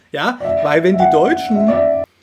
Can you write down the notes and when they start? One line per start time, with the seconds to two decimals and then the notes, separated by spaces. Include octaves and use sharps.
0.40 D5
0.45 E5
0.94 E5
1.00 F#5
1.55 E5
1.68 D5
1.73 E5